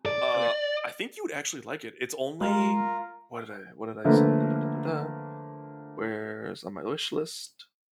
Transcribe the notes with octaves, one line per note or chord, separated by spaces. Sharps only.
D5
G#3 F4 A#4
D3 F3 A3 A#3 A#4 B4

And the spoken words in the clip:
Uh, Okay. I think you would actually like it. It's only what did I what did I say? Da, da, da, da, da. Where's on my wish list?